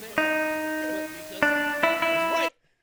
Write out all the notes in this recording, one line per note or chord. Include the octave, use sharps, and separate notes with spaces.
D#4
D4
E4
E4